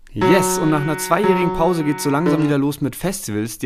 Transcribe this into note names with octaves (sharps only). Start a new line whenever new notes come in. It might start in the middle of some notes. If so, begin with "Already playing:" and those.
F#3
F#3
D3